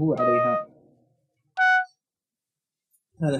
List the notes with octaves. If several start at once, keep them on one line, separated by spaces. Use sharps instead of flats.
D#5
F#5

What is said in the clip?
عليها. هذا